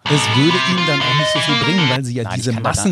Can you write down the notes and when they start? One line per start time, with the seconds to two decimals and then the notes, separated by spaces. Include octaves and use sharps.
0.06 B1
0.34 B3
0.50 C3
0.78 F4
1.01 D3
1.19 D#5
1.35 E3
1.49 A#3
1.64 A#4
1.78 D3